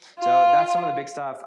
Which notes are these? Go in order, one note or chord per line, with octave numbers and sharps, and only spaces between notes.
F4